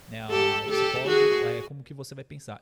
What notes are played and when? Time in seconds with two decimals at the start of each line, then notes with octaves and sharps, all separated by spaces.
0.30 G4 A4
0.69 G4 A4
1.08 F#4 G#4